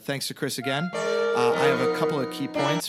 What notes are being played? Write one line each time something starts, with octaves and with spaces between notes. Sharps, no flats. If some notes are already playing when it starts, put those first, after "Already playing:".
F5
G#3 A#4 D5
F3 B3 D#4
D4 E4 A#4 G5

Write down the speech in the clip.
thanks to Chris again. Uh, I have a couple of key points.